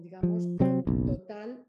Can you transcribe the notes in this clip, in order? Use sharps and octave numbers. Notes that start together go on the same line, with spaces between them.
F3
C3 F#3 C4
F#1 B1